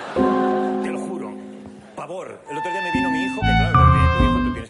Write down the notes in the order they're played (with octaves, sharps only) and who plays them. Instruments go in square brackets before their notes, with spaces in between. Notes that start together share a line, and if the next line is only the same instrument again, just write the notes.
[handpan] G#3 C4 F#4 C5
[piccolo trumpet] A5
[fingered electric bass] C4
[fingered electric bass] A1 [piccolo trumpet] F#5
[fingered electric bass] D#1 E2 C3 [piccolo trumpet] C5 [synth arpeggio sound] D6
[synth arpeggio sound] A#1 [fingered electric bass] B3